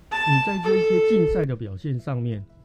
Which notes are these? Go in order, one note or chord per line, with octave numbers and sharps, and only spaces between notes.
A5
A4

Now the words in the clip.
你在这些竞赛的表现上面，